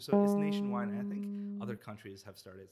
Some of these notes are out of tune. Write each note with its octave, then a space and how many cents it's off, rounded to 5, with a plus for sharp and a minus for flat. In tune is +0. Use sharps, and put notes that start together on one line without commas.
G#3 -45